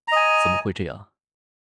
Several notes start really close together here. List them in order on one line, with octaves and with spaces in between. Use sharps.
A#5 D#5 G#5